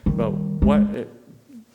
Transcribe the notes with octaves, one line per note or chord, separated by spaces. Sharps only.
D#3 G3
G#3